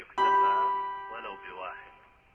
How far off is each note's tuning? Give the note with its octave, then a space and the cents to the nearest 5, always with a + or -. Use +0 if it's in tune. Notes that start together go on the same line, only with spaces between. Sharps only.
G4 +0 B5 +0